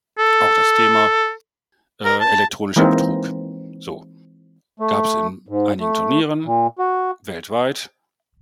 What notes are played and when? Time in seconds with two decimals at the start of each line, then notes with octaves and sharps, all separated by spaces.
0.19 A4
2.05 A#4
2.21 A5
2.76 E3 G#3 A#3 C4 D#4
4.80 A3
5.48 G#2
5.79 A3
6.45 A#2
6.79 F#4